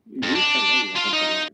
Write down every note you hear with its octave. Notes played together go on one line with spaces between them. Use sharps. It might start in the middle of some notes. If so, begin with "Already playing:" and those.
F2
D4
F4 F5
D#4